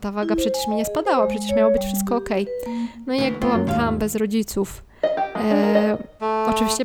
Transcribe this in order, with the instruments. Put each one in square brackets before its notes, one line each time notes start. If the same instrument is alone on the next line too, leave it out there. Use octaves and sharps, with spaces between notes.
[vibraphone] E4
C5
G#5
D#5
G#4
C5
G#3
C#5
G3
G4
B4
A#3
[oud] D2 E3
[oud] F2 F4 [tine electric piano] C4
[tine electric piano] F#2 F#3
[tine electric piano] D#2 [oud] G#2 F4 F5
[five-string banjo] D#5
G4
G#3
D4
A#4
D#5
[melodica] A3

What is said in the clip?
ta waga przecież mi nie spadała, przecież miało być wszystko ok. No i jak byłam tam bez rodziców, e, Oczywiście